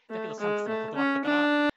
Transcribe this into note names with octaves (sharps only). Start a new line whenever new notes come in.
A3
G#3
A3
C#4
D4